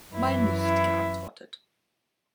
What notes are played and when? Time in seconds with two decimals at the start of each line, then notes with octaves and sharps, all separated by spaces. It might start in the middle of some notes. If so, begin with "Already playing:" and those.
0.14 F#2 E3 E4
0.61 E4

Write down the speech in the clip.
mal nicht geantwortet.